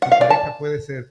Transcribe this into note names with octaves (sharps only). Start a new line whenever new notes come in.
F#5
F5
D5
A5